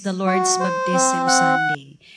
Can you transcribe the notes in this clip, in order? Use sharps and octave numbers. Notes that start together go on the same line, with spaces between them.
F#4
C5
C4
F#5